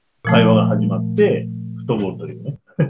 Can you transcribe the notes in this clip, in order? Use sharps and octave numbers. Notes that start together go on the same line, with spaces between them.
A#2 F3 A3